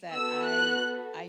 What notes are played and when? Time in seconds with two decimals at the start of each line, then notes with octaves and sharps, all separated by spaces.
0.12 B3 F#4 A4 E6
0.45 F#6